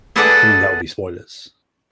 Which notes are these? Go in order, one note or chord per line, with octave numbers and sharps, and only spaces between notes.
E4 G#4 A4 B4 D5 F#5